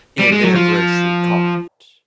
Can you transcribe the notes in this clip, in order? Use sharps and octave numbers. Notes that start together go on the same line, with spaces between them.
G3
G#3
F#3
F3